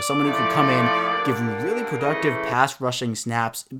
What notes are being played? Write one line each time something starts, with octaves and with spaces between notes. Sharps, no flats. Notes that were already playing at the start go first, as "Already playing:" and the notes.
Already playing: D5
A2 F3 A3
D3 G3 A#3
C#3 E3 A3 D#5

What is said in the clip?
Someone who could come in, give you really productive pass rushing snaps.